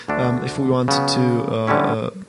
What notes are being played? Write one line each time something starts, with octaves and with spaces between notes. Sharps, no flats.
D2 D3 A3 D4 F#4
C#3 F#3 B3
D3 G3 C#4 E4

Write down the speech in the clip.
um, if we wanted to uh, uh,